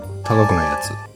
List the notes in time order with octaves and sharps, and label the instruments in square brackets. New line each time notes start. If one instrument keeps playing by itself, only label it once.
[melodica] D5 G#5 A5